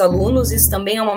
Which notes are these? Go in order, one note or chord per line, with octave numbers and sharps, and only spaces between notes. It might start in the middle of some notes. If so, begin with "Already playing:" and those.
D#2 B2 G#3 C#4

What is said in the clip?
alunos, isso também é uma